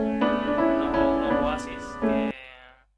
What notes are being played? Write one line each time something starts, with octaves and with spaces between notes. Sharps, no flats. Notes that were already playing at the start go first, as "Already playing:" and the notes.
Already playing: A3 C#4
B3 D4
D4
C#4 E4
C#4 E4
C#4
B3 D4
A3 C#4